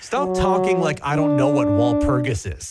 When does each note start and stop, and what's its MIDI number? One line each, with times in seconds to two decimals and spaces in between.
0.18 0.93 54
1.12 2.30 62